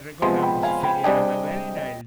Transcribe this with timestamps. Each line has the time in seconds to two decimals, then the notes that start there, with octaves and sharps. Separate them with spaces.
0.22 C3 F3 G#3 B3 G#5 C6
0.43 G5 B5
0.63 F5 G#5
0.83 G5 B5
1.04 C3 G3 D4 G#4 D#5 G5
1.76 D#5